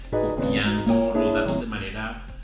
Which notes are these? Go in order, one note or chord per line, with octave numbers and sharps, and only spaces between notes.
D#4 F#4 G#4 B4 D5 D#5
D#2 C#3 C4 B4 D5
G#3 D#4 F#4
A#3 C#5 G5
D4 E4 G#4 C5 C#5
D#3 F#3 C4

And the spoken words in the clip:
copiando los datos de manera